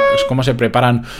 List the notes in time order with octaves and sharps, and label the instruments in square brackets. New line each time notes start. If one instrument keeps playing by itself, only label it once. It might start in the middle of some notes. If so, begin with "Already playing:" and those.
Already playing: [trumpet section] C#5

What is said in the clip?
cómo se preparan